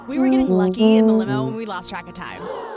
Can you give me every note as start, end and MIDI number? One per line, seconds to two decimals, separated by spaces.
0.16 0.43 60
0.48 0.69 54
0.80 1.20 57
1.27 1.48 48